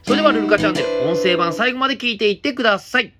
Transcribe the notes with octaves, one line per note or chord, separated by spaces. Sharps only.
G#3 D#4 E4 F#4
E3 D#4
D4 E4 B4 C5